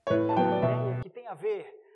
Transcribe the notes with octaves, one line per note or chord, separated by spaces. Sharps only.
C#5
A2 B4
A5
F#3 B3 G5
D5
B2 E5